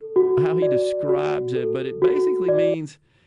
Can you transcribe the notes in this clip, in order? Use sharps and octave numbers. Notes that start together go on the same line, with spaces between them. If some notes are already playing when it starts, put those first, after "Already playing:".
Already playing: A4
F#4
D5
F#4
A4
F#4
D5